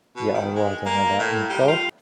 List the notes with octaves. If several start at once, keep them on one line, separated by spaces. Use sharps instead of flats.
B2
D#3
G#3
A#3
A2
G3
F4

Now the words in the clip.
ya Allah janganlah engkau